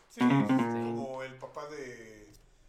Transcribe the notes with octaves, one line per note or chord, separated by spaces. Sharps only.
B2
C#3
G#2
C3
A#2